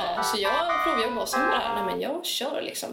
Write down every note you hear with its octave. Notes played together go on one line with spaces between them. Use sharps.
G4 A4 B4 F#5
C5 A5 B5 D6
D#5 F#5 C6 D6
B4
C4 G4 C5 G#5
A#3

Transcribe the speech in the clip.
Ja, så jag provjobbade och sen bara, nej men jag kör liksom.